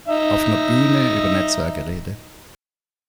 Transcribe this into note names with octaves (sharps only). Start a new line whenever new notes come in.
D#4 E5